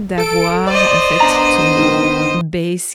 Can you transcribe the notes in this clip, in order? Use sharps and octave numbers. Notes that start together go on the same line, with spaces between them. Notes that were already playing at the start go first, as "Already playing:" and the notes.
A4 D7
C5 D5 D#5
B3 D4 A#5
D#3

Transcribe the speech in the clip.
d'avoir en fait ton, base